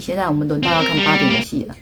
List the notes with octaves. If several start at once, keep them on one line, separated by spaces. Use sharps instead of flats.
C4
A#4
G3
A#3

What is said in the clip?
现在我们轮到要看八点的戏了。